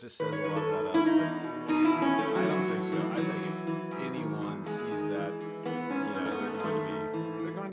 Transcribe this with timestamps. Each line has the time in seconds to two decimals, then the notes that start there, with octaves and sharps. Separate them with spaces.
0.20 D#3 B4
0.32 C#5
0.44 D#3 B4
0.56 A4
0.69 G#2
0.94 G#2 E4
1.06 D#4
1.19 E2
1.43 B2
1.68 B2 D#4
1.85 E4
1.93 E2
2.02 C#4
2.18 A2 A3
2.35 F#3
2.42 E3
2.51 F#3
2.68 A2
2.92 E3
3.17 E3 F#3
3.43 E3
3.67 E3
3.91 G#2
4.16 D#3
4.41 E2
4.66 E2 G#3
4.91 D#3
5.15 E3
5.41 E3
5.65 E3 B3
5.89 G#2 C#4
6.15 G#2 C#4
6.26 A3
6.31 B3
6.39 G#2
6.47 A3
6.60 G#3
6.64 D#3 A3
6.90 G#2
7.14 E3
7.39 E3